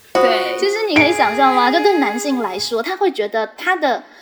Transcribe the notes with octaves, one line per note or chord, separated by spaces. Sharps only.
F4 F#4 C5 D#6
G#4 D7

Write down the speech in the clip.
对，其实你可以想象吗？就对男性来说，他会觉得他的